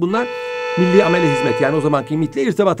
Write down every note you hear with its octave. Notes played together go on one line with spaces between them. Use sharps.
A4 B4